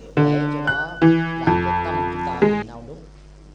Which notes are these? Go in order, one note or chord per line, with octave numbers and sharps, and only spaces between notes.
D3
F#6
E3
F2
G#3